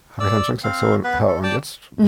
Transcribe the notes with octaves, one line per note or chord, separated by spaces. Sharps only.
D5 E6
C4 F5
B3 B4
A4
D5 G5 A5 D6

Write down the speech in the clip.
Habe ich dann schon gesagt, so, Herr, und jetzt mhm.